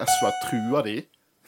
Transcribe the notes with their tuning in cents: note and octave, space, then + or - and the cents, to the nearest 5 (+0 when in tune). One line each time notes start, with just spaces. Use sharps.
F#5 +0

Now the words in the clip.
Ezra truer de.